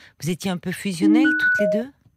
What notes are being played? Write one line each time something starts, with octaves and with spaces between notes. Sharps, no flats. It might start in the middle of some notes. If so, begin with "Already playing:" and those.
D#4
F#6
F#6
D#5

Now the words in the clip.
vous étiez un peu fusionnelles toutes les deux?